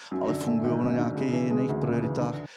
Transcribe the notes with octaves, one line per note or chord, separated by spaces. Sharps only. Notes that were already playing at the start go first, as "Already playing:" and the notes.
F#2
D3
A3
G#1
F#2
D3
C#3
E3
G#3
D2
C#3
E3
D3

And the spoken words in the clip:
ale fungují na nějakých jiných prioritách